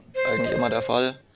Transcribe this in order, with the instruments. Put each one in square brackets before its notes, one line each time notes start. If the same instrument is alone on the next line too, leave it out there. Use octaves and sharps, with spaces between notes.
[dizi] C5
D#5
C5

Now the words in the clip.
eigentlich immer der Fall.